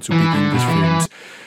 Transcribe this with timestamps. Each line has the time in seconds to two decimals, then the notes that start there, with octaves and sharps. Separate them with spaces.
0.12 E3
0.33 D3
0.54 B2
0.68 E3
0.84 E3